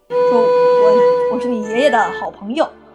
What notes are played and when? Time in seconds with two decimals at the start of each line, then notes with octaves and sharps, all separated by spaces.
0.12 B4
1.66 A4